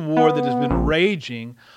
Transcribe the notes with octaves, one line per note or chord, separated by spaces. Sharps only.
B3
A#1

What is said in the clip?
war that has been raging